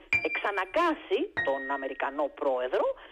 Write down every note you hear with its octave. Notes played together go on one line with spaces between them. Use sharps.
D7
A#6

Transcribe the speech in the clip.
εξαναγκάσει τον Αμερικανό πρόεδρο